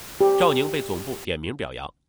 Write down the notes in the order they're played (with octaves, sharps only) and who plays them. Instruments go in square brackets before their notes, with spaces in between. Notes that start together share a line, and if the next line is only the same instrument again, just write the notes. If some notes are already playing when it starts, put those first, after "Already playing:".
[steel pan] G4